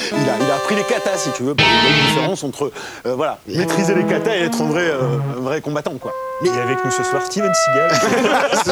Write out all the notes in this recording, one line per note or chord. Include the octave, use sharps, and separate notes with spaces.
G#3 E4 A5
G4 C5 D5
A#1 D#3 A3 G#4 A#5
E3
G#3
A#3
F2 A2 C3
C#3
C5
F#4
E5
C4